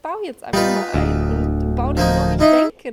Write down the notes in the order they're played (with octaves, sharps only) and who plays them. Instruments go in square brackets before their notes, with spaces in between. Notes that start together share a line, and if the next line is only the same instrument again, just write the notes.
[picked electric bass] G3 [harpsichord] D#4 F4 B4
[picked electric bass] D1 D2
[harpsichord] F3 A#3 D#4
[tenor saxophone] D#4 [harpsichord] E4